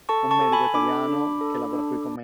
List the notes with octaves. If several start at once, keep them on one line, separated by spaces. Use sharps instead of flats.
A4 A5 C#6
A5 C#6
A4
G#5 B5
D4 B5 D6
D4
A4
D4